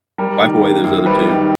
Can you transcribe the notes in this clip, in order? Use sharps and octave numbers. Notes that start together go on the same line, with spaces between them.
G3 A#4
D#3
A#3
F#2
G3 B4
D#3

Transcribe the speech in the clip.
wipe away those other two,